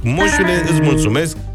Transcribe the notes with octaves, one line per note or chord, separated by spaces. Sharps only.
D#4
D4
E4
D#3